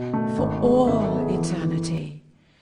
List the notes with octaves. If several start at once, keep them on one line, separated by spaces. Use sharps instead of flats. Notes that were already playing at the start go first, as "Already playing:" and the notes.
Already playing: B2
A3
G#1
G#3
G#1 E5
A4
B3
G#4
E3
E3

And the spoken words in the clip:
for all eternity.